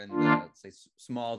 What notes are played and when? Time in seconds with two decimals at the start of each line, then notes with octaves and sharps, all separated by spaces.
0.12 D#3 A#3 D4 F4